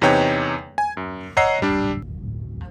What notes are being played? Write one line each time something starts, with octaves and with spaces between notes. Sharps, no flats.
E2 C3 D#4 B4 C#5 G5
G#5
F#2
C#5 D#5 F#5 A#5 E6 C7
G3 D4